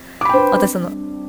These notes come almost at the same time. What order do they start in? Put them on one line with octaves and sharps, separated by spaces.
D6 B5 G5 C5 B4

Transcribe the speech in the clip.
私その